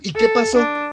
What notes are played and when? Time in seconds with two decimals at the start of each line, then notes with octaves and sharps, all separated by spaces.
0.15 A4
0.56 D4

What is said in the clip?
¿Y qué pasó?